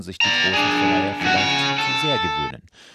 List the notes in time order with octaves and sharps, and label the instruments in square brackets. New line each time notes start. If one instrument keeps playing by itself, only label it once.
[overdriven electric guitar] D5 A#5
D4 G#4
F2 F#4
C#3 C#5
A4